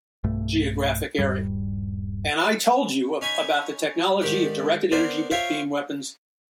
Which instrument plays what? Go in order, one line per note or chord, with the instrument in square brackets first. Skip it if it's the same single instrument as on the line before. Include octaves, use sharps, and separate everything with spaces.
[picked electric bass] B1 G2 A3
D#1 E2 G2 G3
[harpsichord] C#4 D#4 G#5 B5 C#6
G#2 D#3 G4 D5
B3 D4 A#4 C5
F4 C5 C#5 E5 F5 G5